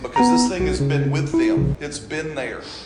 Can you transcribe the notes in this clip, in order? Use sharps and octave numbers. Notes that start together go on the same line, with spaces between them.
B3 A#5
B1 F#4
C#3
E4
A#1 C#3